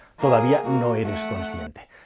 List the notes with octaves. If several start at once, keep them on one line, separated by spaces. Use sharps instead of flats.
A#3 G#4
A#3 F#4
A3 F#5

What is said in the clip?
todavía no eres consciente.